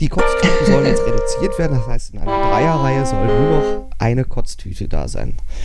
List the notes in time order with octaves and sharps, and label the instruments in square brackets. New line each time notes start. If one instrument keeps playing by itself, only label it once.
[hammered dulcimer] A#4 C5 D5 A5
[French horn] G3 [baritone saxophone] E4
[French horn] C4
[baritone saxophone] G#3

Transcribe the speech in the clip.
Die Kotztüten sollen jetzt reduziert werden. Das heißt, in einer Dreierreihe soll nur noch eine Kotztüte da sein.